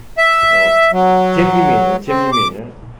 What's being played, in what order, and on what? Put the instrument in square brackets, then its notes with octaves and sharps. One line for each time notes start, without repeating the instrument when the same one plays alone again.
[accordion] E5
F#3
C4
D6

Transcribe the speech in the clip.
Вот. Тем не менее, тем не менее,